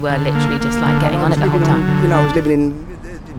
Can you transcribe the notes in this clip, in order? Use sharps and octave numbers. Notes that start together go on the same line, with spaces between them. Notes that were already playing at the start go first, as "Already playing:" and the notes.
D3
A#3
A#3
D3
D3
D3
F#3
D3
D4